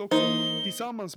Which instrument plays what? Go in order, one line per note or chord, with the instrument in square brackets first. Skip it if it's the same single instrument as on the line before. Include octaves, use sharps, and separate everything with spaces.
[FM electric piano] E3 A#3 [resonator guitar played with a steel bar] D#4 [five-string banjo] C5 [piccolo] G7